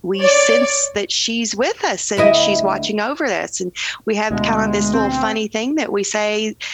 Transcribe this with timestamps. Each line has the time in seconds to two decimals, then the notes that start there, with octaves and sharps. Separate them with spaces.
0.20 C#5 D5
2.17 D2 E4 D#5
4.31 D2 B2 G#3
4.93 C4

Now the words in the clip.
we sense that she's with us and she's watching over us and we have kind of this little funny thing that we say